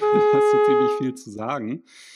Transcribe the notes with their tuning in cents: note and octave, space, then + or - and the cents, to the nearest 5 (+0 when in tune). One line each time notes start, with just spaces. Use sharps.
G#4 +20